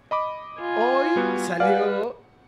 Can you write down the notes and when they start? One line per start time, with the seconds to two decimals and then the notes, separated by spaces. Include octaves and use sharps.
0.11 D#5 B5 D6
0.60 F4 G#5
1.16 G3 B3 F#4
1.60 G3 B4 D5 F5 F#5 G#5